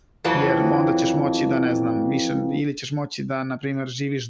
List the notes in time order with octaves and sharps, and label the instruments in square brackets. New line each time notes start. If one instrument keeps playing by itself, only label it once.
[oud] F2 E3 F#3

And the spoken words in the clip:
Jer onda ćeš moći da, ne znam, više, ili ćeš moći da, na primjer, živiš